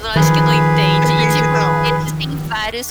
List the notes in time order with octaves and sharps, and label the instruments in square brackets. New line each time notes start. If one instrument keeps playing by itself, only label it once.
[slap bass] D#3 F3 [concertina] G#4 B4